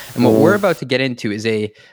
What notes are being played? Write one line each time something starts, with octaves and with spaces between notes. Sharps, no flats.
A2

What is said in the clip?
And what we're about to get into is a